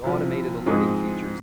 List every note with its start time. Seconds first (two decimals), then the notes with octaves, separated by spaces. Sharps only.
0.04 C2 C3 F3
0.66 G#2 F3 G#3 C4 D#4